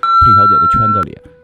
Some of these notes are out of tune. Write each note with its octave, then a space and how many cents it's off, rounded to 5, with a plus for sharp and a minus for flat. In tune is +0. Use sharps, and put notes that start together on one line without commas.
E6 +40